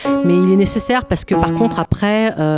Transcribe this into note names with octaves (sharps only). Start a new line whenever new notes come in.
C#4
E3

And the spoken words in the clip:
Mais il est nécessaire parce que par contre, après,